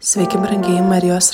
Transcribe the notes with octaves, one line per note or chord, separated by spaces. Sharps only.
A#2 F#3 A3 G4
F4